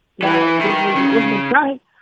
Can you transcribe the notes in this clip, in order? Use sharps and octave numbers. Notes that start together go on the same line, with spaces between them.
E3
D#3
C#3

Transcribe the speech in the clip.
la, que le llegó el mensaje,